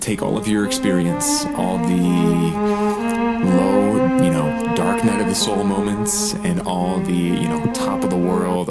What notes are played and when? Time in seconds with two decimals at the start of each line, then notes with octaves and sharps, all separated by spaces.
0.14 G#3
0.62 C4
1.10 D4
1.57 A#3
2.05 G#3
2.52 G#3
3.00 A#3
3.47 C4
3.95 C4
4.43 A#3
5.37 G#3
6.32 G#3
6.79 G3
7.27 A#3
7.74 C4
8.22 G#3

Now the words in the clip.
take all of your experience, all the low, you know, dark night of the soul moments, and all the, you know, top of the world,